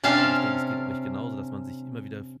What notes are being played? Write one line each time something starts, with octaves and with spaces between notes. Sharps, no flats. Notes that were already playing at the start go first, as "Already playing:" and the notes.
C3 C#4 D4 F5 A5